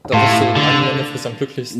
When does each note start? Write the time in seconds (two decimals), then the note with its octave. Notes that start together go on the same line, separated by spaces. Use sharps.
0.13 A2 G4 F5 A5 C6
0.56 D3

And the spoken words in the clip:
Da wirst du lang, längerfristig am glücklichsten.